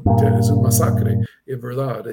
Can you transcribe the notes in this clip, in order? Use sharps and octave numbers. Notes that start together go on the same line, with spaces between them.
G2 A#2